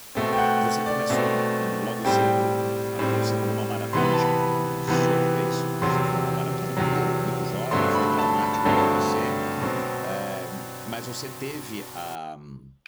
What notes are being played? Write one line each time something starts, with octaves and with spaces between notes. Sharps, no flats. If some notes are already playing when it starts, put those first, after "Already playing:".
B2 A3 C4
G5
F#5
D5
B2 A3 C4
A2 G3 C4 G5
A2 G3 C4
C3 E3 B3 C6
B5
A5
B5
C3 E3 B3
E2 C3 F#3 C6
E2 C3 F#3
G2 D3 F#3 A3 C4 C6
B5
A5
B5
A5
G2 D3 F#3 A3 C4 G5
A5
B2 F#3 C4